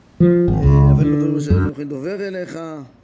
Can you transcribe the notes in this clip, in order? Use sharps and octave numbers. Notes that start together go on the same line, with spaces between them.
F3
G#1
C#2
D3
F#2